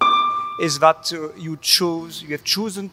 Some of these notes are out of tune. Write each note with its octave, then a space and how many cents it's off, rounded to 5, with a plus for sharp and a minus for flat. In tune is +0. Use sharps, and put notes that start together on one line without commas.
D6 +15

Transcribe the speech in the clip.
is that uh, you chose, you have chosen